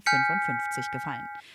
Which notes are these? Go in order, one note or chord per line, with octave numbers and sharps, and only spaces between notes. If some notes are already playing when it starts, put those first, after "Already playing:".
G#5 F6 G6 B6 C#7